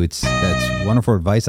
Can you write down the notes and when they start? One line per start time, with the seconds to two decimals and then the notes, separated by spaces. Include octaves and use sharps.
0.23 B1 D#5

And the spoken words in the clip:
It's that's wonderful advice.